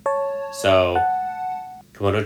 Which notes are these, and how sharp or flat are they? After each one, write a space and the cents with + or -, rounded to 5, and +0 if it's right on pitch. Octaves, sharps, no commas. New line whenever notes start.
C#5 +0 A5 +0
F#5 +0 A5 +0